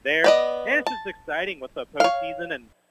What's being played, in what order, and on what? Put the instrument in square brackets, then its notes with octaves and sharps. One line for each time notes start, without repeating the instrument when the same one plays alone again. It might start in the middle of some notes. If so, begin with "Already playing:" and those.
[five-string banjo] B3 D5 D#5
A5
C#5 F5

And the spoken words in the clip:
there. And it's just exciting with the postseason and